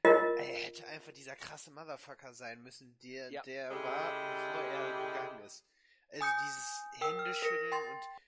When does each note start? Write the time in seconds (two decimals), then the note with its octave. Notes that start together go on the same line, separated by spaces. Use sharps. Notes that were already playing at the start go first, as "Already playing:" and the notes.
0.05 F4 A#4 D#5
3.71 C#3 G3 G#3 E4 G4 A4
6.21 G#5 D#6 G6 C#7
7.01 A#4 G5 E6
7.19 F6
7.42 A#4 A#6 C#7
7.72 G5 C6 A6